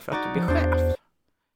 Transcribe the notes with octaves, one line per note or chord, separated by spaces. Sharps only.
D#4 F#4 D5
F3
E2 D4 C5